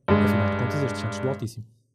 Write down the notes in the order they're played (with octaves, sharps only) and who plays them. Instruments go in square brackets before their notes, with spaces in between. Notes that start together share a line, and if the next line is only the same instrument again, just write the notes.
[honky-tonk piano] G2 G#3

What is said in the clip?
afinal de contas, estes santos do Altíssimo.